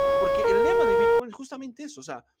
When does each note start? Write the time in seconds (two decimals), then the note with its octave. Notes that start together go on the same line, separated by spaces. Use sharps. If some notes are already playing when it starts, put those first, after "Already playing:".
Already playing: C#5
0.44 A#4